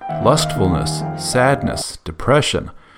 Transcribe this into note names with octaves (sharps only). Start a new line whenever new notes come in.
G5
D#2 E5 F#5
D#5 F5
D#3 G3 A#3
F#5 G#5
F2 F5 G5
D#5 F5
D3 G3
D5 E5